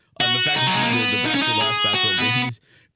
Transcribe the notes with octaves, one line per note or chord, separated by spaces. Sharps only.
F#4
D#4
F#3
G#3
A#3
B3
D#4
C#4
D#4
G#4
F#4
B3